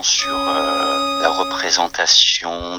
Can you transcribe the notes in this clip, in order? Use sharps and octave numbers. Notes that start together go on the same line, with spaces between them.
C#4 D#6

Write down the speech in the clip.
sur euh, la représentation